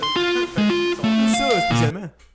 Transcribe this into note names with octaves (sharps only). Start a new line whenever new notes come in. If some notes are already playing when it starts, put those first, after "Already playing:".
C6
F4
G#3
F4
A3
F5
A#2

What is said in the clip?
De- fait qu'ils sont comme... Où ça, spécialement?